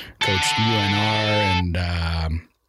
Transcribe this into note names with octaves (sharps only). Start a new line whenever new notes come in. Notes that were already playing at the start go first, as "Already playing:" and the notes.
A4 F#5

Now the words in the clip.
coached UNR and um,